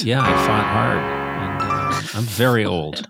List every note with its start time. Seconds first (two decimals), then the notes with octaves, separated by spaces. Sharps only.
0.20 D6
0.25 C#2 C#3 F#3 C#6
1.60 E6
1.70 D6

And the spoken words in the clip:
Yeah, I fought hard and uh, I'm very old.